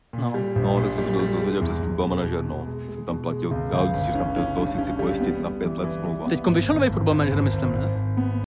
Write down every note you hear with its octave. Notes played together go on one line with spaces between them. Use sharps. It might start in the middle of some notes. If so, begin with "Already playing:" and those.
A#2
G3
A#1
A#2
G3
G3
G#3
E2
E2
B2
B2
B2
G#3
G#3
B2
G#3
C#2
C#2
G1
C#4
C#4
G2
C#4
G3
B3
G3
E3
E3
E3
B3
G#1
G#1
G#1
G#1
G#1
G#1
G#1
G#1
B3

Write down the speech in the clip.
no. no, tak jsem se to do- dozvěděl přes football manažer, no, jsem tam platil, já vždycky říkám, to, toho si chci pojistit na pět let smlouva. Teď vyšel nový football manager, myslím, ne?